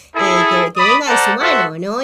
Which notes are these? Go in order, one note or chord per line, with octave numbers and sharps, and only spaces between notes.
E4 G#4 A4
D5 B5 D#6
A4 C5 D5 F#5 A5 A#5
F#4 A4 C5 E5 F#5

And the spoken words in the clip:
eh, que, que, venga de su mano, ¿no?